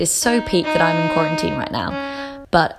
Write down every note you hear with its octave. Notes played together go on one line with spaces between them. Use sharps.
D#4
D#4
C#4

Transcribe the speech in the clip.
is so peak that I'm in quarantine right now but